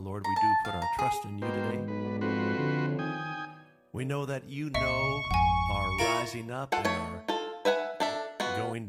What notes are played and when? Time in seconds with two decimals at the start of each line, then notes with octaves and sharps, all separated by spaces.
0.24 A#5
0.36 A5
0.65 F5
0.82 A#5
0.99 G#4
1.42 G#2 B2 A#3 C5 G5
1.88 B1 B4
2.21 F2 F#4 B4 C5
2.57 D3
2.99 D#3 G5 G#5 D#6
4.74 C2 A#2 D#5 E5 C#6
5.31 G#1 F2 F#5 G#5
5.99 E4 F4 A#4 D7
6.72 F4 A4 F#5
6.85 A3 C#5
7.28 F4 A4
7.65 B4 E5 F#5 G#5
8.00 D4 A4 E5
8.40 B3 F4 F#4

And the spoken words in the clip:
Lord, we do put our trust in you today. We know that you know our rising up and our going